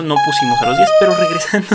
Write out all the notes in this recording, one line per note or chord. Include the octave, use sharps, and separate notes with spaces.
G#5
G#5
F5
D#5
D#5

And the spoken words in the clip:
no pusimos a los 10, pero regresando